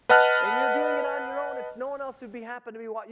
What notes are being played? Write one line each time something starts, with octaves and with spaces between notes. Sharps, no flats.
B4 D#5 F#5 A5 F6 F#6